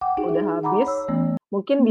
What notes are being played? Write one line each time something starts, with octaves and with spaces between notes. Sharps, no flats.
F#5 G5 D6
D#4 F#4 G#4
E5
F#5 A#5 B5 D6
C#5 E6
E3 A3 B3 C#4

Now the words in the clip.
udah habis mungkin hmm.